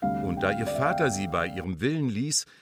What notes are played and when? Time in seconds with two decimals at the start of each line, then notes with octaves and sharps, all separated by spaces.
0.02 D2 C3 G3 D4 F5
0.37 G5
0.47 F5
0.67 D5
0.75 E5
0.83 F5
0.91 G5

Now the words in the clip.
und da ihr Vater sie bei ihrem Willen ließ,